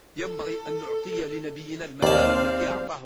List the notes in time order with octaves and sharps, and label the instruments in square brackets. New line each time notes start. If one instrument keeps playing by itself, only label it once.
[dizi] A4
[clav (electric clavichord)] D#2 [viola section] C4 F5 [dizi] C5 [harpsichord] D5 A5